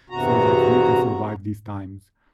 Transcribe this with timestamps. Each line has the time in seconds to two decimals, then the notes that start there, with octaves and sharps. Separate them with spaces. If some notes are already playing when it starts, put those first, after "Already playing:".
0.10 E2 G2 C3 F#4 A#5